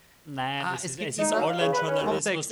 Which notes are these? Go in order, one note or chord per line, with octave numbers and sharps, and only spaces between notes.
D#4
F#3
F5
C#3
B4
C#4
D#2